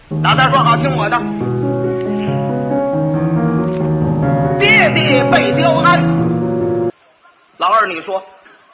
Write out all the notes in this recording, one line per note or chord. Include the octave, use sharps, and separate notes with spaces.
D#2
C#3
D#2
F#3
E4
G#3
B2
C#4
F#4
G#3
C#3
B3
C#4
D#3
E2
A#3
F#3
D#2
E1
C#3
F#4
G#3
B2
C#4
B3
C#3
E2
E3
A#2
F#3
A#2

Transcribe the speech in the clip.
老大说好，听我的。爹爹被雕鞍。老二你说。